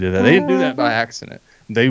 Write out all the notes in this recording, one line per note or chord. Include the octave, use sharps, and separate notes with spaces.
B3
D4
C4
D4